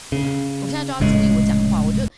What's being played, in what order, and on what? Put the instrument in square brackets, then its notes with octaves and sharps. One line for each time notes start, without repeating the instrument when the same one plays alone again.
[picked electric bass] C#3
F1 A2 C#3 G#3